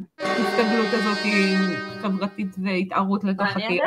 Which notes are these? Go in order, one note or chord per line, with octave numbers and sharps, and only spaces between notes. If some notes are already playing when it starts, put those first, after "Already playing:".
G3 D#4 F#4 D5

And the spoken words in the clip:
ההסתגלות הזאת חברתית והתערות לתוך הקהילה.